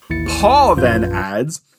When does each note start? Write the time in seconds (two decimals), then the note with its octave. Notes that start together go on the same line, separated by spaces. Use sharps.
0.10 A1 D#2 E4 A6 C#7
0.77 A#1 F#2 F4 B4 G6